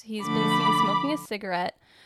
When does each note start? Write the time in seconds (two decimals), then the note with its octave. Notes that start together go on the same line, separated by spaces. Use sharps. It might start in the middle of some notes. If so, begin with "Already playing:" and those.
0.21 D3 F3 A3 B5 D6